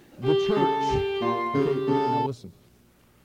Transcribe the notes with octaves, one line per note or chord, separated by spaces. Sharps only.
G4
C#3 A4
G4
A#2 F4
C#3 G4
C#3 A4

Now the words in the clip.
the church. Okay, now listen.